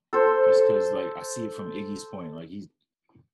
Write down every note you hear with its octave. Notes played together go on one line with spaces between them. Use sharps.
A4 C5